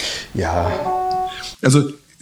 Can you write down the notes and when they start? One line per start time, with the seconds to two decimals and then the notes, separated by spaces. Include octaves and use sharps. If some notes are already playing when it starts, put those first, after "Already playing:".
0.57 D4
0.64 G#3
0.71 F#3
0.78 D4
0.85 F#4